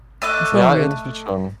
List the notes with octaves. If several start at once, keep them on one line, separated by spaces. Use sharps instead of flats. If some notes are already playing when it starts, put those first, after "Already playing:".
A3 D#5 D6 F#6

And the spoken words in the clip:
Schon ja, weird. irgendwie schon.